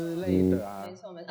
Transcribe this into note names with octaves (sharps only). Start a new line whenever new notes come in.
F#2